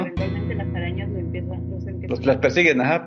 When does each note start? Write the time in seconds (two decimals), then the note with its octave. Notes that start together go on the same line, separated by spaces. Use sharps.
0.17 F2 A#2 E3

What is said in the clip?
eventualmente las arañas lo empiezan, los empiezan Los, las persiguen, ajá,